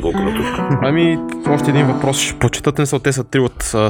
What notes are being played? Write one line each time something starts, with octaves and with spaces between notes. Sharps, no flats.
G3
A3
B3
F#3 B3
E3
D3 B3
B2
C3
D3